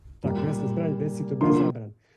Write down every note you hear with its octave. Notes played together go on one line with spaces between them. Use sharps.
A#2 G3 A#3
D3 F3 A#3 F4 C6